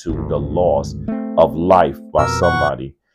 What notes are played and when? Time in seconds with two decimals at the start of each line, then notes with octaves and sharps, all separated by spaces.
0.09 G#1 D2
1.08 A3 C4
2.18 F2 B2 A#4 E6
2.43 F#5 C#6